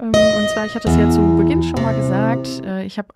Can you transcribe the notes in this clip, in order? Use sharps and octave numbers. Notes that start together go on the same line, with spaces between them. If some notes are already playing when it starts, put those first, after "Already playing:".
D#5
E2
C3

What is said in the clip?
Ähm, und zwar, ich hatte es ja zu Beginn schon mal gesagt, äh, ich habe